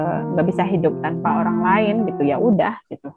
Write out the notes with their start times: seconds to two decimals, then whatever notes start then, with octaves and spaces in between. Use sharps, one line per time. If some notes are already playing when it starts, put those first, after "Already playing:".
Already playing: D#3
0.16 A#3
0.53 F3
0.89 C3
1.25 A3
1.61 F3
1.99 F#4
2.35 F3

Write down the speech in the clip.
nggak uh, bisa hidup tanpa orang lain gitu. Ya udah gitu.